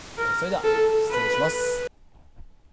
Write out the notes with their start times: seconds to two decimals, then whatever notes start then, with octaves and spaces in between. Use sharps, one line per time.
0.18 A#4
0.64 A4
1.11 B4